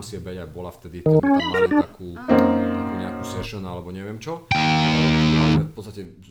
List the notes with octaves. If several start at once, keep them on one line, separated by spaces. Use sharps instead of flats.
D#3
C#4
B5
A#4
D4
F#2 A#3 C4 D#4
D#2 G5